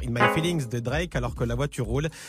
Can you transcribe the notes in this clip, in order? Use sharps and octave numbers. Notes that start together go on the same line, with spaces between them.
G#3 C4 G#4 B4 C#5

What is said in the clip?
In My Feelings de Drake alors que la voiture roule.